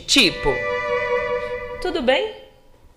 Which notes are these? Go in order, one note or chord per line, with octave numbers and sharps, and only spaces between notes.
B4 D5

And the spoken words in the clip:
Tipo, tudo bem?